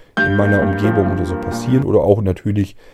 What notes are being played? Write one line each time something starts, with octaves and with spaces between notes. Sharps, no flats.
G2 G6
A#3
G2
F3
G2
A#3
A#2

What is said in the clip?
in meiner Umgebung oder so passieren oder auch natürlich